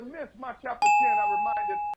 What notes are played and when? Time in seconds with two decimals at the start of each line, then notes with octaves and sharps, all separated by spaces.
0.82 G#5 E7